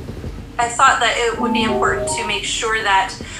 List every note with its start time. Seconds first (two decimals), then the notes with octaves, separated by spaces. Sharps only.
1.38 A3 B3 A5
1.68 F#4 G4 D#5
2.08 A#5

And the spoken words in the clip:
I thought that it would be important to make sure that